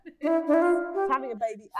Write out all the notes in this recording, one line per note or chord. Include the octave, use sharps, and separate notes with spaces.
D4
E4
D4
E4
F4
G4